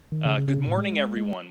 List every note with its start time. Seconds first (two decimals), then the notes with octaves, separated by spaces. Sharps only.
0.12 D#3
0.25 C#3
0.38 C#3
0.48 C#3
0.58 C3
0.68 A2
0.78 G#3
1.17 G#3